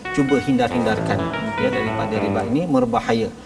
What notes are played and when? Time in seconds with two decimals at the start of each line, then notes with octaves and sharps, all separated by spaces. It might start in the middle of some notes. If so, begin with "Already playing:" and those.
0.05 F#4
0.29 F#5
0.71 F2
0.96 A1
1.19 E3
1.33 A#4
1.58 B4
1.73 F#4
1.87 A2
2.16 G2